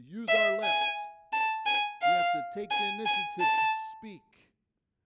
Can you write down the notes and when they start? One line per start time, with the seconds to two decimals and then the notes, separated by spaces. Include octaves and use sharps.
0.28 E5
0.63 G#5
1.33 A5
1.66 G#5
2.02 F5
2.70 G#5
3.06 G#5
3.41 A5